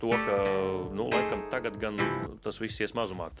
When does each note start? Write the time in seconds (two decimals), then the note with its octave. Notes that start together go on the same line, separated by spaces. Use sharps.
0.11 A3 D4 G4 A4
0.45 D3
1.11 A3 D#4 G#4 C5
1.98 G2 C3 E3 F3